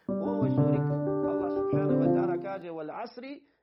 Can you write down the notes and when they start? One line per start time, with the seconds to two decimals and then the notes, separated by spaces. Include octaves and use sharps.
0.09 G3
0.25 D4
0.41 C3
0.57 D3
0.74 D4
0.90 D4
1.07 G4
1.23 D4
1.39 G4
1.56 G4
1.72 D3
1.89 C4
2.05 F3